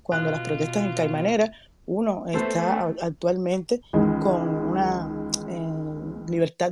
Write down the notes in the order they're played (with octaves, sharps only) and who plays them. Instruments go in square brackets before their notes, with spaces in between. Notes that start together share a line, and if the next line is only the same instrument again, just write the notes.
[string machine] B2 [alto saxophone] F4 [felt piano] F#6
[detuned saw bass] A3 [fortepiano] B3 A4 C5
[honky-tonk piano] C#2 D#3 E3 G#3